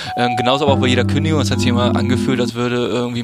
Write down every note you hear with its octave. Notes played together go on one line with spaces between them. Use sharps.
F#5
G2 E4
G#3 B3 F4